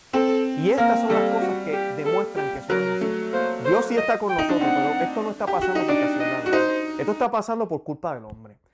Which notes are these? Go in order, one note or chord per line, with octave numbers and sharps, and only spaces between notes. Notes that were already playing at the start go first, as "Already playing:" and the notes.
C4 A4
A#3 A#4
G3 A4
F#4
G4
A4
G4
F#3 A#4
A3
A#3 C5
C5
D#5
G5
D#4
D4
C4 F#5
G4
F#4
D#4
D4 D5
D#5
F#4
D#4 C5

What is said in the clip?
Y estas son las cosas que demuestran que eso no es así. Dios sí está con nosotros, pero esto no está pasando porque así es la vida. Esto está pasando por culpa del hombre.